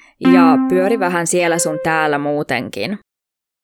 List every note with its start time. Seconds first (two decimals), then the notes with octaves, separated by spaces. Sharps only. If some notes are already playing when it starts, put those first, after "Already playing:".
0.25 C4
1.40 C5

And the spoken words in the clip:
ja pyöri vähän siellä sun täällä muutenkin.